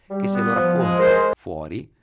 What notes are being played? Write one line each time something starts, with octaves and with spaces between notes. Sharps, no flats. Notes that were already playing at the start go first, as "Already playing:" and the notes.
G3
B3
F3
G#3
G#3 A#4 C5